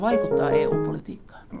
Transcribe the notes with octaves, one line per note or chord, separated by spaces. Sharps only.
G#3 C#5
C#3 A#4
G#3 A#4
D#3 G#4